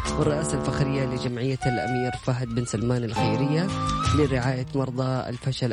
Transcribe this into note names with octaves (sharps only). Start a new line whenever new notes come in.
D2
F#5
D#3 C4 C5 G5 A5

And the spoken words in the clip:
والرئاسة الفخرية لجمعية الأمير فهد بن سلمان الخيرية. لرعاية مرضى الفشل